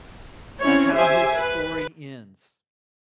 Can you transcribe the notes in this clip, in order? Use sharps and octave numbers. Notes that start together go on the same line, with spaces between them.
C4 C#4 E4 C#5
G4 C5 E5 G#5
B4